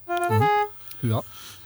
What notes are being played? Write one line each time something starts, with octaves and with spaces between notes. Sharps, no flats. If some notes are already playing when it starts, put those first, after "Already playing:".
F4
F4
A4
G#4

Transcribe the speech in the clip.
Ja.